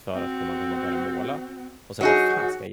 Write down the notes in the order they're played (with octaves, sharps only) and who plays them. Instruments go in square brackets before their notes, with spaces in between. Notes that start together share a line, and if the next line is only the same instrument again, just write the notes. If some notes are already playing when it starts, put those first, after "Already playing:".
[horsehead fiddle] C4 F#4
[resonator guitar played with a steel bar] F#3 D#4 G#4 [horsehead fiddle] F#4